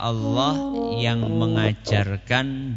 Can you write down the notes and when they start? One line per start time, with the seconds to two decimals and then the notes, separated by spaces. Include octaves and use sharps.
0.21 C#4
0.72 A#3
1.25 E3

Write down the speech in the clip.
Allah yang mengajarkan